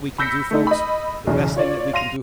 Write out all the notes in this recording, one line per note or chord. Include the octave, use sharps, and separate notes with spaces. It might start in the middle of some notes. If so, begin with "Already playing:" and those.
B5 E6 G6 A#6 B6 C#7
A3 D#4
D#5 B5
B1 E2 C#3
F4 C#5 D5
F5 C6 A#6 D#7 F7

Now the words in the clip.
we can do, folks, the best thing that we can do